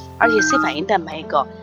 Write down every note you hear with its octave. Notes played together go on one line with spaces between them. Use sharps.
D#4 F6
D#4 G6
D#6
D#4 F6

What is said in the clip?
而且 C 反应蛋白也高。